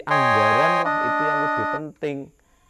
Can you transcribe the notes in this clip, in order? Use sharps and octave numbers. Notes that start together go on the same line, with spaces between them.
C#5 D#5 G5 G#5 C6
D4 D#5